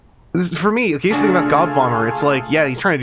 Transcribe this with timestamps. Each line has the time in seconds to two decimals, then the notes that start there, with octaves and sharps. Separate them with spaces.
1.11 C#3 A3 D4 F4 F#4 G#4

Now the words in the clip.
for me okay here's the thing about god bomber it's like yeah he's trying to